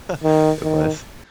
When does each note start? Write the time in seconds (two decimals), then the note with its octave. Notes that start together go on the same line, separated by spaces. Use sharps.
0.24 D#3
0.63 D#3